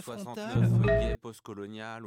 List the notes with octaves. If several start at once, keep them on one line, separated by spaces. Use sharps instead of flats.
A#2 F3 F#3
A1 G#4 E5